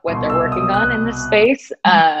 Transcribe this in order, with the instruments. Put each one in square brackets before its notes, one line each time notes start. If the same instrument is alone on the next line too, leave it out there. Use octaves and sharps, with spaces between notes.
[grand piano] C2 B2 C6
E6
D#6
F#6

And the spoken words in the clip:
what they're working on in this space, mm-hmm.